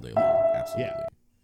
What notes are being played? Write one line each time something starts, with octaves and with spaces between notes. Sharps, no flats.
E5